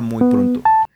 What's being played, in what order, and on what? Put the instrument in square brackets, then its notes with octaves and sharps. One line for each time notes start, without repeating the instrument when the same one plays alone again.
[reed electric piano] B3
A5